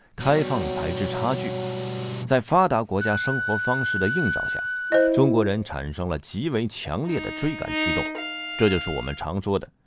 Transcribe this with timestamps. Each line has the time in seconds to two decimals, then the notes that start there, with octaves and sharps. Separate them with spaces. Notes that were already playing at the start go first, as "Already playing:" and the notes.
0.20 B2 F#3 G3
3.01 F#6
4.92 E4 C5 D#5
7.06 D#4
7.66 D#4
8.17 F5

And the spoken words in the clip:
开放才知差距，在发达国家生活方式的映照下，中国人产生了极为强烈的追赶驱动。这就是我们常说的